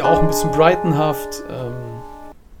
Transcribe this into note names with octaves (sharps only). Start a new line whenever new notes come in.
G#3 D4 G#5